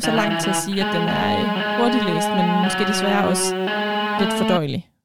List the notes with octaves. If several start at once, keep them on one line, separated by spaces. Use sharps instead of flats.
D#3
E3
E3
E3
G#3
G#3
F#3
G#3
F#3
G#3
A3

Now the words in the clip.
så langt til at sige, at den er øh, hurtigt læst, men måske desværre også lidt fordøjelig